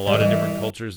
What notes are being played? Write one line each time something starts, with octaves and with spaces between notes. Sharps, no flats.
G3
D#3
E3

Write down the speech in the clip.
lot of different cultures